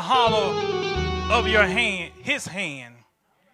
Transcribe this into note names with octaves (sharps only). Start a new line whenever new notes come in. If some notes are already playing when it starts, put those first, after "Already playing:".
A#4
G#2 E3 G#3 A4
G#4
G4
F#4
G4
D#2 D#3 F#3 F#4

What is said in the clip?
hollow of your hand, His hand,